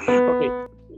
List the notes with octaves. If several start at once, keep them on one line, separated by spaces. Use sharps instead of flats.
B3